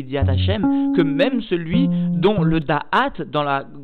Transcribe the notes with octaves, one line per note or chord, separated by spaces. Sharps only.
F#2
C#4
F3
E3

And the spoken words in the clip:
que même celui dont le da'at dans la